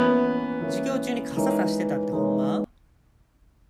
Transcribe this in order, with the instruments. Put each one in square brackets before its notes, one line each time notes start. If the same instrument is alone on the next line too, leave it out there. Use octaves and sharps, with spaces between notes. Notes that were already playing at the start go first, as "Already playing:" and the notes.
Already playing: [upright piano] E3 A#3 C#4 [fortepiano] B3
[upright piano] E3 A#3 C#4
E3 G#3 D#4 A#4 C#5
E3 G#3 D#4 A#4 C#5